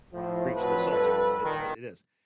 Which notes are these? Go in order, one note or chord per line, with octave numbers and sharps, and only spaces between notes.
A2 F3
F2 F3 F#3 A4 B4
G2 A4 B4
A#2 D#3